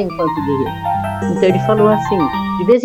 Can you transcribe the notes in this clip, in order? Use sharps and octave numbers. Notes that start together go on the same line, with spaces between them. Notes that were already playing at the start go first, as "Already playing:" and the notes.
E3 D6
C6
A#5
G2 A5 C6
E3 G5 A#5
F5 A5
G2
E5 G5
G3 G4 A#4
G4 A#4
C3 E5 G5
E5 G5
E3 F5 A5
G5 A#5
F2 A5 C6
A#5 D6
G3 A#5 D6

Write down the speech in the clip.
enquanto guerreiro. Então ele falou assim: de vez